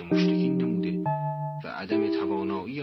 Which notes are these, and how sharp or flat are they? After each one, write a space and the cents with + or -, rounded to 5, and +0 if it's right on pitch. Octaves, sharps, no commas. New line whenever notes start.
F3 +40 D#4 +0 G4 +0
D3 +20 E5 -45 A5 -35
E4 -5 G4 +30